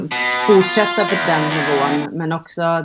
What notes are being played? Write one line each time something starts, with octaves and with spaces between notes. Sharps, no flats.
B2
F4
E2
E2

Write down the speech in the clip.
fortsätta på den nivån. Men också,